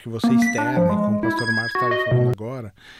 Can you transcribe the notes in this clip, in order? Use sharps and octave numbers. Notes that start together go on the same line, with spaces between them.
A#3
B6
D4
F3
G#3
E4
G#6
F#4
D#5
B2